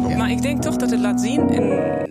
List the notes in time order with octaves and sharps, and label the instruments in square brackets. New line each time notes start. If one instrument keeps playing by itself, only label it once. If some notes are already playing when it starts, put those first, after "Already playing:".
Already playing: [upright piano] E1 E2 B2 F#5
B1 B2
F#1 F#2 D#3 A#4
B4
C#5
D#5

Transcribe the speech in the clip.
Ja. Maar ik denk toch dat het laat zien... In,